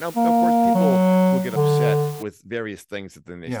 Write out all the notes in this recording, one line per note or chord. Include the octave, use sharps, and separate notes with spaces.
A#3
F#3
D3